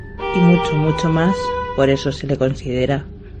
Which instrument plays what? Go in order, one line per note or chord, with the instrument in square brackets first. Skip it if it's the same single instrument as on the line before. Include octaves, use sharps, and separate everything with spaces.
[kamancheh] G4 A#4
B4